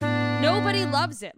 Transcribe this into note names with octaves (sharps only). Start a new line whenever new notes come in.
A2 B3 D4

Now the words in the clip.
nobody loves it.